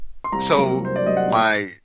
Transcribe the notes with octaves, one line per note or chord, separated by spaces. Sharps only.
C6
C2 A#5
C3 F#3 A#3
C2 C5
D5
C3 F#3 A#3 D#5
F#5
A#2